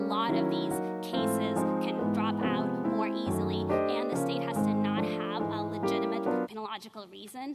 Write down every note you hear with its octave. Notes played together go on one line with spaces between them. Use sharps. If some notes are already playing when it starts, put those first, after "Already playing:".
Already playing: G3 A#3 C#4
D#3 F#3 A#3 C#4 E4
F#3 A#3 D#4 F#4
G#2 E3 A3 C4 F4
F3 G#3 C4 D#4
G#2 E3 G#3 B3
C3 F3 G#3 B3
G#3 C4 E4
F#2 D#3 F#3 A3
A3 D4 G4 C5 D#5
C#3 F3 A#3 C#4
G#2 D#3 G#3 C4
F3 A3 D4
G#2 E3 G#3
G3 A#3 C#4 E4 G4
F#3 B3 D4 F4 A#4